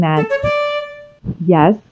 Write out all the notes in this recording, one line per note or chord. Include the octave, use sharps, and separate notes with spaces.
A4
C#5
D5